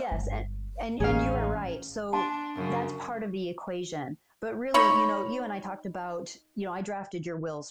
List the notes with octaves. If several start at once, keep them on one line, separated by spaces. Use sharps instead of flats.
G1
A1 D2 D3 C#4 D#4 G#4 F5
D4 A5 C6
F#2 C#3
D#4 C#5 B5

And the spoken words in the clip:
Yes, and and, and you are right. So that's part of the equation. But really, you know, you and I talked about, you know, I drafted your wills